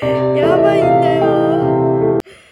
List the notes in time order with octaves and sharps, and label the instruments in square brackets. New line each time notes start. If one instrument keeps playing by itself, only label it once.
[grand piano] C3 D5
E3 A3 E5
D#5
E5
C3 F5
E3 A3 G5
C3
E3 A3